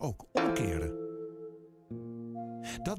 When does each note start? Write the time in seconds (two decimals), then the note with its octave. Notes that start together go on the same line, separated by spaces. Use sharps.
0.37 E3 F3 A4
1.91 A#2
2.35 F5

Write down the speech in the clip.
ook omkeren. Dat